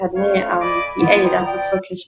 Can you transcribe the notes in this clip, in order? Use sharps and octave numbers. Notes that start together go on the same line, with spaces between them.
F2 A3 C#4 C#5 F5
D5 D#5 G#5 B5 D6
B3 E4 F4
D2 D3 F4 G5 A#5 D#6
D5 G5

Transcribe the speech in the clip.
hat, nee, ähm, EA, das ist wirklich